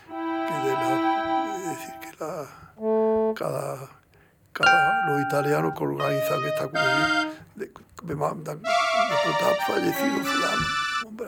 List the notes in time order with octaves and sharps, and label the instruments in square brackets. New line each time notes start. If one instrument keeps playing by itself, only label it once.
[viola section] E4 G5
[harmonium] A3
[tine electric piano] G5 F6
[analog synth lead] D#5
[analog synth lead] D#4 [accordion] F5 G6
[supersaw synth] E5 F5 C#6 D6
D5 A#5
G5
C#4 B6
D6 E6 F#6 A6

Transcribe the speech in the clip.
que de la, decir, que la, cada, cada, los italianos que organizan está muy bien, me mandan, de pronto ha fallecido fulano, hombre,